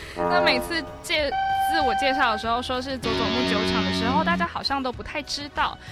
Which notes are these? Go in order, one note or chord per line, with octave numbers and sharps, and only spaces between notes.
F2
G5
F#2 F#3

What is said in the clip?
那每次介自我介绍的时候，说是佐佐木酒厂的时候，大家好像都不太知道。